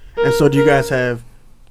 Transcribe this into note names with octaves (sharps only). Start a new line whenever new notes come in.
A#4
A#4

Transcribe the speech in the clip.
And so, do you guys have